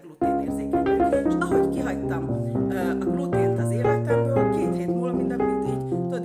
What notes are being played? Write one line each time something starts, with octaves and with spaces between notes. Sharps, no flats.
C#2 F4
C#2
C#2 F4
G4
C#2 F4
C#4
F3 D#4
C#2 G4
C#2
C3
A#2
C2
C2
F3
A#2 G4
A#2
A#2 G#4
A#2 A#4
C2 G#4
F3
F3
C2
C2 G#4
C3
F3